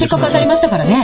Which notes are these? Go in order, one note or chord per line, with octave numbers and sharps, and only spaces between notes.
A#2 E3 C4
A3 B3 D4 E4
D#5
D5
G2 B3 C#4 C#5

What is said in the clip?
せっかく当たりましたからね。